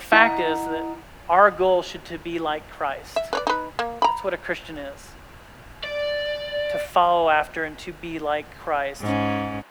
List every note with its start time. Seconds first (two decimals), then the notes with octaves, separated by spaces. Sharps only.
0.13 E4 D#5 F#5 A#5
3.16 E5
3.33 B4 C#5 D5
3.47 D#4 B4
3.79 A#3
4.02 A#5 B5
5.84 D5
9.01 G#2 C#4